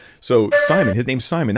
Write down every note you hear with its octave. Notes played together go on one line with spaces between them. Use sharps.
D5
D5